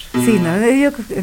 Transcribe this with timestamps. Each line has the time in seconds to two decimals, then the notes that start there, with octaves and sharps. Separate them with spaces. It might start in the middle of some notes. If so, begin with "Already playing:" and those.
0.14 B2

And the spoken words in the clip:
Sí, no, yo